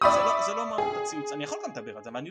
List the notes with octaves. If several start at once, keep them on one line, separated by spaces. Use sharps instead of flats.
D5 E5 B5 C#6 D#6
G#4